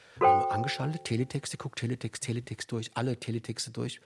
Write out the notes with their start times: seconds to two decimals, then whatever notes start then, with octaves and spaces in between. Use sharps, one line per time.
0.21 F#4 A4 C5 G5